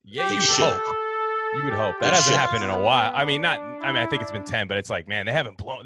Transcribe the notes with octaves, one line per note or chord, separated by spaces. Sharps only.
G4
A4
G4
F4
B3
D4
E4
D4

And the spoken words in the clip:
yeah. They You would should. hope. You would hope that They hasn't should. happened in a while. I mean, not. I mean, I think it's been ten, but it's like, man, they haven't blown.